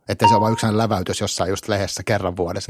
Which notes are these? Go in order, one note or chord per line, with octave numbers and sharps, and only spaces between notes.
A#5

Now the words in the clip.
Että se on vain yksi läväytys jossain just lehdessä kerran vuodessa.